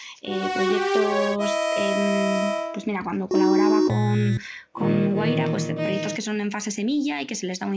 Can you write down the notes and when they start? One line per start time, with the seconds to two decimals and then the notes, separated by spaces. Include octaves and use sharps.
0.24 F#4
0.64 G4
0.99 C#5
1.39 E4 D#5
3.31 D#4 F#4
3.90 A#2
4.76 A#2 D#3 F3
5.13 A#2 D#3 E3
5.77 D#4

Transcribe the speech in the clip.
eh, proyectos, em, pues mira, cuando colaboraba con, con Guaira, pues proyectos que son en fase semilla y que se les da un